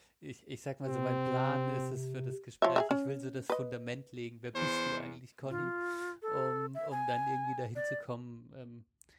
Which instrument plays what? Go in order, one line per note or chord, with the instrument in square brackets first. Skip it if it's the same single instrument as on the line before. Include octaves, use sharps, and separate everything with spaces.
[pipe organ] C3 [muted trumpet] C4
[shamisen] F3 C#5 E5
G#4 A#4 E5
C#4
B4 D#5
[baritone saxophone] E2 [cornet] C5
[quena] F4
A4
E5
G#5
D5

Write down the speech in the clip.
ich, ich sag mal so, mein Plan ist es für das Gespräch. Ich will so das Fundament legen. Wer bist du eigentlich, Conny? Um, um dann irgendwie dahin zu kommen, ähm,